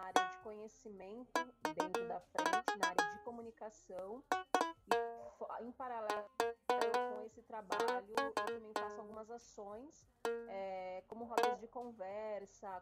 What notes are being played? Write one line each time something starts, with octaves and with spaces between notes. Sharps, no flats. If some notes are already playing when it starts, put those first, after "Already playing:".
F#4
E4
D#4
D#4
A#3
D#4
E4
F#4
G#4
E4
G#4
F#4
F#4
E4
A#3
G#3
A#3
B3
A#3
B3
G#3
A#3
B3
C#4
G#3
A#3
G#3
A#3
A#3
B3